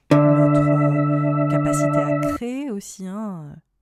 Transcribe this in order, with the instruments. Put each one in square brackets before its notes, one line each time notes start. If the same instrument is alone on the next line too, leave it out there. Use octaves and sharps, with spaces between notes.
[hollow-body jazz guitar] D3 [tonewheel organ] D4 E5